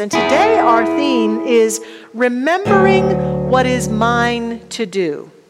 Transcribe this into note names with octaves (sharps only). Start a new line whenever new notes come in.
E4 G#4
D2 F#3 C5 G#5